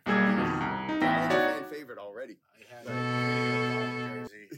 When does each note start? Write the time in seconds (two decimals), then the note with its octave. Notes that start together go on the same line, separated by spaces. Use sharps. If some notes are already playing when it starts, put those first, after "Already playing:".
0.06 B1 G3 A#3 G#4 E6 G#6
0.36 F2 B2 D#3
0.61 C2 A#5
0.89 D#4
1.01 A1 B3 E4 G5 A#6 B6
1.30 D#4 F#4 C#5 D5
2.90 B2 A4